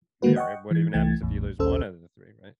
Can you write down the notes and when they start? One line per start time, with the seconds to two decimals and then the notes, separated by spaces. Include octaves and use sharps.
0.22 D3 D#3 G#3 A#3 F#4 B4
0.36 D#5 F#5 G5 C#6
0.71 E3 G#6
0.93 C2 E3 A3 G5 G#6 A6
1.22 A1 E2 A2
1.59 A#1 D#2 C#4 A4 C5 E6